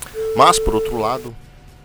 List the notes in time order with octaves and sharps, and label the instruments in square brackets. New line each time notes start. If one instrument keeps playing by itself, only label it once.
[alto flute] A4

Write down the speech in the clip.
mas por outro lado,